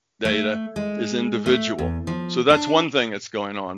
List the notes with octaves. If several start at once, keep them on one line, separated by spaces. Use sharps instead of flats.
A3
G#3
A3
E2
F3
D4